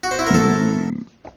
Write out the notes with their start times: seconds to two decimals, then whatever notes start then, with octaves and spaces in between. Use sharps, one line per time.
0.04 F#4
0.11 C5
0.19 E4
0.27 A#4
0.34 A4